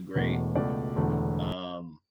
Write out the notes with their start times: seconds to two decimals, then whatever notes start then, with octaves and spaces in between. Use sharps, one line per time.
0.15 E1 E2 B2 A3
0.55 C#2 B2 A3 D5
0.96 E1 E2 D3 A3